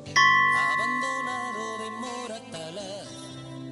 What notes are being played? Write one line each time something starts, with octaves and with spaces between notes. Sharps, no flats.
C6 C#6 A6 B6